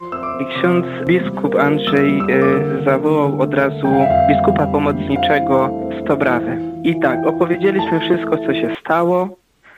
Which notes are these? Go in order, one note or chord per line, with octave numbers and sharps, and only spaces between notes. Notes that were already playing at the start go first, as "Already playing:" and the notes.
Already playing: F3 C6
C4 E6
D6
C4
C3 D6
F3
C4
G3
A#3
F4
G3 E6
G3
E6
A#3
D6
D3 E6
D3
D3
D3
A3
D3
G3 G5
F5
E5
F2 F5
G3
G3
D4
G3
C4 F5
E3
A3
C4
A3
E3
E3
E3
E3
E3 G5
F4
E3
A3 A5
E3
A3
E3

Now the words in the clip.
Ksiądz biskup Andrzej y, zawołał od razu biskupa pomocniczego Stobrawy. I tak, opowiedzieliśmy wszystko, co się stało.